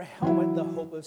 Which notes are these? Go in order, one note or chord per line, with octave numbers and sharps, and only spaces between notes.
E3 F#3 E4